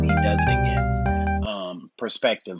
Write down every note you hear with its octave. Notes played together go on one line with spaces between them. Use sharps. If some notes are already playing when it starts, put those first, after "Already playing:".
Already playing: D#2 D#3 G3
F5
G5
G#5
C2 B2 G3 G5
F5
D#2 D#3 G3 G5
G5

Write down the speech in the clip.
he does it against um, perspective.